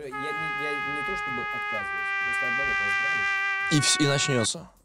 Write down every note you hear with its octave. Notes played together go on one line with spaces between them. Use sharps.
G#4
G4
F#4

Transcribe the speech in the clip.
Я не, я не то чтобы отказываюсь, просто одного поздравишь. И, вс- и начнется.